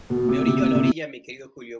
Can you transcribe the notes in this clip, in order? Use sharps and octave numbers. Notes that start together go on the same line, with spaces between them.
B2
C3
C3
C3